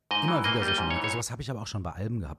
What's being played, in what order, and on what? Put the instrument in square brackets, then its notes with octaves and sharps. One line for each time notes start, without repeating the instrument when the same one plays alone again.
[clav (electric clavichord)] G#2 D#5
E3
A#3 D#5
G3
D#5
G#2
C#5
E3
C#5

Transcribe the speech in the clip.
immer wieder solche Momente. Sowas habe ich aber auch schon bei Alben gehabt.